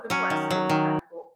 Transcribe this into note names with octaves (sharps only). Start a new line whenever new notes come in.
F#3 C#4
D#3
F#3
D#3